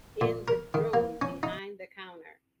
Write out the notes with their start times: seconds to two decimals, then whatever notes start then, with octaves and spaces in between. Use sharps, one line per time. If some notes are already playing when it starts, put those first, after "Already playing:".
0.21 A#2
0.48 A#4
0.74 D#3
0.94 A#3
1.22 C#4
1.43 D#4